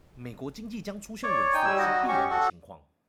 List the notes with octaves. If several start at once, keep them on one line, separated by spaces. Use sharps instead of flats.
C#5 D5
D#4 G5 G#5
G3 E6
F#4 D#5
C#4 G4 C#6
F#4 A4